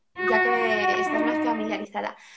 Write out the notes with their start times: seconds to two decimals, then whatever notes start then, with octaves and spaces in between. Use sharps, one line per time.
0.18 F#4
0.64 F#4
1.10 D#4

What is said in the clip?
ya que estás más familiarizada.